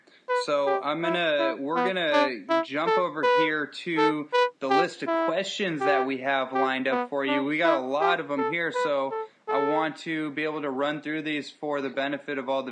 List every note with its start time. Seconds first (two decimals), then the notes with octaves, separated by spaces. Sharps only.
0.29 B4
0.66 G4
1.03 E4
1.39 E4
1.76 B3
2.13 D4
2.49 E4
2.86 A4
3.23 B4
3.97 A4
4.33 B4
4.70 G4
5.07 E4
5.81 G4
6.54 G4
6.91 B3
7.28 D4
7.64 E4
8.01 G4
8.38 A4
8.75 B4
9.11 A4
9.48 A4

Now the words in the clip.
So I'm gonna we're gonna jump over here to the list of questions that we have lined up for you. We got a lot of them here, so I want to be able to run through these for the benefit of all the